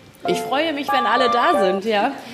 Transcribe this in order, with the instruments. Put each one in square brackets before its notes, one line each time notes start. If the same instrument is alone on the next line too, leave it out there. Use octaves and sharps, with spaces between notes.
[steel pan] A4 F5
[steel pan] G#5 [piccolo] D6
[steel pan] D5 F5
D5 G5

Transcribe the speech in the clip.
ich freue mich, wenn alle da sind, ja.